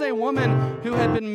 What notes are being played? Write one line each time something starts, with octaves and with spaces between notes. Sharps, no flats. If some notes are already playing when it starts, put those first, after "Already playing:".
Already playing: A4
F2 C3 D#3
F2 C3 D#3